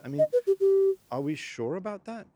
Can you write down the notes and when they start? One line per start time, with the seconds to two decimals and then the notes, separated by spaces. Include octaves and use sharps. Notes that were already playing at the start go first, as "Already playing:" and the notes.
0.19 D#5
0.33 B4
0.47 G4
0.61 G4